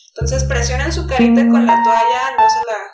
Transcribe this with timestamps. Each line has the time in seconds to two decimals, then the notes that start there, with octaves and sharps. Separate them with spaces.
0.21 C#2
1.19 A#3
1.69 A#5
2.38 A5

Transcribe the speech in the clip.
Entonces presionen su carita con la toalla, no se la